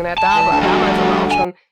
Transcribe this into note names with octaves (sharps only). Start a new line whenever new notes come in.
A5
E3
D2
G3 F#4
G#5